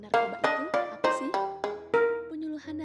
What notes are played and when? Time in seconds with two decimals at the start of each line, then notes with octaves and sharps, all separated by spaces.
0.14 A#3 F5
0.44 D4 D#5
0.74 F4 D5
1.04 D#4 C5
1.34 G3
1.64 G#3
1.94 A#4